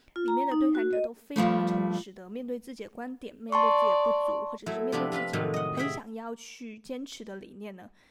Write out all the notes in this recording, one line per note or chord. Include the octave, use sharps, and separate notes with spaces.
F4
A#5
D#4
F#4
D#5
G2 F3 G3 A3
D5 A5 C6 C#6
F#3 A3 E4
C3 F3 B3 D4 E4 G4
C3 F4 B4 B5
A2 C3 D#3 F3 F#3 G#3
D#5 F#5
G#4 E5 F#5 G5